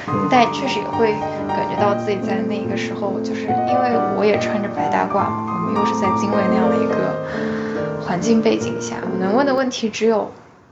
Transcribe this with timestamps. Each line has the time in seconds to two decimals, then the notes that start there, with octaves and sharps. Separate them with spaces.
0.07 D3 C6 D#6
0.35 A#5 D6
0.50 G3 D4
0.64 G5 A#5
0.93 D3 G5 A#5
1.21 D#5 G5
1.36 G3 D4
1.49 G5 A#5
1.78 A#2 D#5 G5
2.21 A3 C4
2.64 A#2
3.06 A3 C4
3.48 A#2 F#5
3.58 D#5
3.67 D5 F#5
3.91 G3 D4 D5 F#5
4.34 A#2 D#5 G5
4.76 G3 D4 F#5 A5
5.10 D6
5.19 A2 A5 C6
5.47 C6 D#6
5.63 A3 C4
5.76 A#5 D6
6.04 A2 A#5 D6
6.33 C5 D#5
6.47 A3 C4
6.62 A#4 D5
6.89 D#3 C5 D#5
7.33 A3 D4
7.75 D#3 A#4 D5
8.17 A3 D4
8.61 A#2 A#4
9.03 F#3 A3 C4 C5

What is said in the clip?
但确实也会感觉到自己在那个时候，就是因为我也穿着白大褂嘛，我们又是在精卫那样的一个环境背景下，我能问的问题只有：